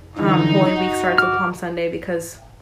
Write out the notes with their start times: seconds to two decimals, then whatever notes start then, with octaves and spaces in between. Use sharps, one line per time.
0.19 D3 E3 D#4
0.77 F#4
1.18 D6 F6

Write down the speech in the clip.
um, Holy Week starts with Palm Sunday because